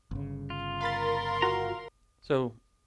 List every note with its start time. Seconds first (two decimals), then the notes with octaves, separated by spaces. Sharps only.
0.11 G1 C#3
0.50 F4
0.81 A#4 F5 B5 C6 A6
1.42 F4 F#4 F5 A#5